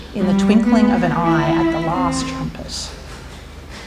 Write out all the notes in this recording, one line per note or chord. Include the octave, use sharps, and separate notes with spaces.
G3
B3
E4
C4